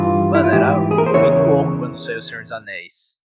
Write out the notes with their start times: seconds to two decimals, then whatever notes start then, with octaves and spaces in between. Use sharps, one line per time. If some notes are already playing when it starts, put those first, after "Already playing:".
Already playing: G2 E3 F4
0.35 E4
0.44 F4
0.52 G#2 E3 G4
0.91 G#4
0.98 A#4
1.06 C5
1.14 E2 C#3 E3 C#5